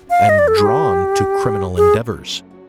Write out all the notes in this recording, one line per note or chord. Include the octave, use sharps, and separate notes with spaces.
F5
D#5
D5
A4
G#4
G4
G#4